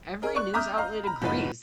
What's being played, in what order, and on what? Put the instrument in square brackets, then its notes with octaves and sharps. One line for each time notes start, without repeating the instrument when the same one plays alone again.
[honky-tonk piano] G#4 A#4 D#5
D5 C#6 F#6
E5 A#5 D6 D#6 F6 G6
D#5 F5 A#5
A#5 B5
F#1 A2 F3 B3 D#4 B4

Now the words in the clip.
Every news outlet agrees.